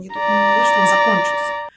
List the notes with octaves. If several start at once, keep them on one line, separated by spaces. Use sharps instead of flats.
D5 A#5